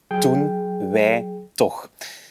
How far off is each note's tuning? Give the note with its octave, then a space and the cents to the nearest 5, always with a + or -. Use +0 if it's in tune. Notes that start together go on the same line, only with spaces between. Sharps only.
F#3 +0 G#4 +15 G5 +0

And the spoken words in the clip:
toen, wij, toch.